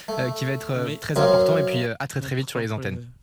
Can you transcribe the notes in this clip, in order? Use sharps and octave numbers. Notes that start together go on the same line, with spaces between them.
A3
F#2 A#3 C4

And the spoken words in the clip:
euh, qui va être euh, Oui. très important. Et puis euh, à très très vite sur les antennes.